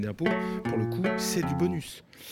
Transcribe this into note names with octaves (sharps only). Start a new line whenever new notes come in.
F#3 A3
A#2
F#3 A3
F2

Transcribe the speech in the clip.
d'impôts, pour le coup, c'est du bonus.